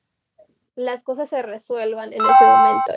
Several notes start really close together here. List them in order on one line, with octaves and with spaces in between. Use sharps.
E6 C6 G5